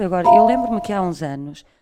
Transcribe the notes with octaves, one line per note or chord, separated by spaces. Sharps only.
E5 F5 A#5 B5